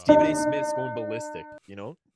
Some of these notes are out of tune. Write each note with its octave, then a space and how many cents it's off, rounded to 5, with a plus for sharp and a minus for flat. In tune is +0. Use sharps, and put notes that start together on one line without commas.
D4 +45